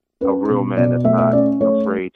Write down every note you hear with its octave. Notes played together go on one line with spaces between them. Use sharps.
C#4 B4
B2
B2 D5
A3 E5
E5
C#4 D5
A3 C#5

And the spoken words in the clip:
a real man that's not afraid